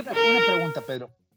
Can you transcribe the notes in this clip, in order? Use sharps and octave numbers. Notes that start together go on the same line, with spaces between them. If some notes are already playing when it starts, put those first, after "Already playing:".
A#4